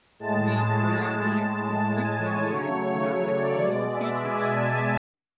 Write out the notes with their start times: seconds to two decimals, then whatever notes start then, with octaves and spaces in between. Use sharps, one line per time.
0.19 A2 G#3 A5
1.34 A2 G#3 A5
1.92 G#5
2.20 C#5
2.49 C#3 F#3 A3 C#5
3.06 C#5
3.35 D5
3.64 B2 G#3 D5
3.92 E5
4.21 G#5
4.50 A5